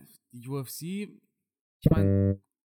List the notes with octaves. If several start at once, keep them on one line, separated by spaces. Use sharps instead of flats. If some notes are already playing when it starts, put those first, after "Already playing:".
D3
D#3
G2